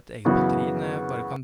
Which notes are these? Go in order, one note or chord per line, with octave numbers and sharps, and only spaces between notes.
F#2 C#3 E3 B3 F#4